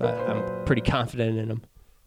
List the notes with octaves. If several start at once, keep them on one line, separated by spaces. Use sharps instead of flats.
A#2 B4
C5
F#3
C5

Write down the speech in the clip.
I, I'm pretty confident in him.